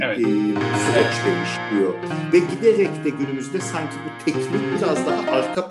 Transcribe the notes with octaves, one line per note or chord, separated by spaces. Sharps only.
C3
G#2
A#2
G#2
A#2
A#2
A#2
F3
F3
D#3
C#3
D#3
C#3
A#2
C3
C#3
F3
F#3
C4
F4
D#4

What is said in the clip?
evet. e, süreçte evet. işliyor. Ve giderek de günümüzde sanki bu teknik biraz daha arka